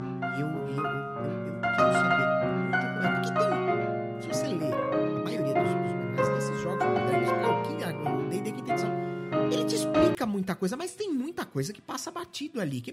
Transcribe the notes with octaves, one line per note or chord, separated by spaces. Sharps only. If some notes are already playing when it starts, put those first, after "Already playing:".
Already playing: C3 F#3
F5 F6
C#3 G#3
D#6
F5 F6
A#2 F#3
F5 F6
C3 F#3 D#5 D#6
F5 F6
F5 F6
C3 F#3
F#5 F#6
C3 F#3 F5 F6
D#5 D#6
F#4 F#5
A#2 G#3 F4 F5
C3 D#3 G#3 D#4 D#5
D#4 D#5
C#5
C5
C#5
C#3 F3 G#3 D#4 D#5
C#3 F#3 F4 F5
C#3 G#3 C5
A#2 G#3 F#4 F#5
F#4 F#5
F4 F5
C5 C6
A#2 F3 G#3 A#4 A#5
C3 D#3 G#3 F#4 F#5
C#3 F#3 F4 F5
C3 D#3 G#3 D#4 D#5
A#2 F3 G#3 D#4 D#5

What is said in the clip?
e eu, e eu, eu, eu quero saber por onde eu começo. Porque tem, se você ler a maioria dos, dos manuais desses jogos modernos, pegar o D&D quinta edição, ele te explica muita coisa, mas tem muita coisa que passa batido ali, que é